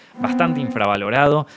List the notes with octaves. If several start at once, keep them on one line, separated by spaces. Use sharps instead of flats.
B3 C4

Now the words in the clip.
bastante infravalorado.